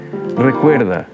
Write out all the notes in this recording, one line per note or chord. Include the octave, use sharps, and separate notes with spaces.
G3
F3
D#3 A#3
G3
A#2